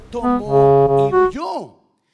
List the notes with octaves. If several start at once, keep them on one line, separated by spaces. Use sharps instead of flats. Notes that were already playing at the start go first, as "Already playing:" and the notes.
B3
C#3
C#3
F#4